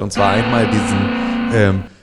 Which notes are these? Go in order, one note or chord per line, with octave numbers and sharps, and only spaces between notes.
A#3 C4 B4 A5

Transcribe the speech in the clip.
Und zwar einmal diesen, ähm,